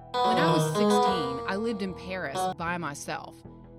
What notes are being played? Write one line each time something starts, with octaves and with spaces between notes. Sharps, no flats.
B3
F#3
E3
D#3
G#3
B3
A#3
F#3